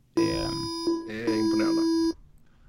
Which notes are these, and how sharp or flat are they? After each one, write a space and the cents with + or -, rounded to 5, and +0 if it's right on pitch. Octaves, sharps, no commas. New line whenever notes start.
E4 +15
E4 -5